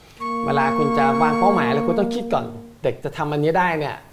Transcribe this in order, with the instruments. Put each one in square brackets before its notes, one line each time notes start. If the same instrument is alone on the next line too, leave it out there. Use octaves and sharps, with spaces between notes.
[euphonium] A#3 [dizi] C#6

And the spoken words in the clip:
เวลาคุณจะวางเป้าหมายแล้วคุณต้องคิดก่อนเด็กจะทำอันนี้ได้เนี่ย